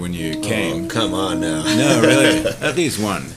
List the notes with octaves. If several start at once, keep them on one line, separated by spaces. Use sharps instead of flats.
D#4
E4
D#4
D#4
D#4
D#4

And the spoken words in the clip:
when you came. Oh, come on now. No, really, at least one.